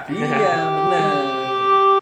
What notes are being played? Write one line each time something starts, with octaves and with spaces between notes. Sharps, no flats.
G4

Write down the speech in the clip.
Iya, bener.